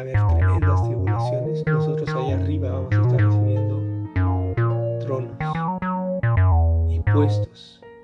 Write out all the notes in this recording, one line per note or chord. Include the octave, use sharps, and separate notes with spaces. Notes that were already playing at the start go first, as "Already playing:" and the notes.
G#2
E2
F#2
F#2
A#2
F#2
G#2
A#2
B2
D#3
D#3
D#3
F#2
G#2
B2
G#2
F#2
A#2
D#3
E3
F#3
F#3
A#2
F#2
E2
G#2